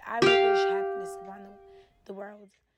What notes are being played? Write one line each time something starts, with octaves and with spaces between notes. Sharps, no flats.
G4 F5